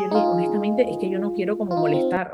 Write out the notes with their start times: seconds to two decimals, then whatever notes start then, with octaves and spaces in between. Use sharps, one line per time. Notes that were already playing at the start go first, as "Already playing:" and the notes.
Already playing: G#4
0.11 D#4
0.15 F4
1.71 F4
1.77 D#4
1.94 C4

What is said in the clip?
Yo le dije, honestamente, es que yo no quiero como molestar.